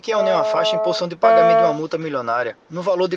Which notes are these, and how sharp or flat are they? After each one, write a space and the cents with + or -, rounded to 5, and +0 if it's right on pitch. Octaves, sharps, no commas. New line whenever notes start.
A3 -35
A3 +45